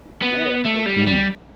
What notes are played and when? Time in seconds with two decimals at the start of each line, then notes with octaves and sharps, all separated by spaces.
0.22 B3
0.65 A3
0.86 G3
1.07 G3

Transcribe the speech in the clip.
né, essas Hum.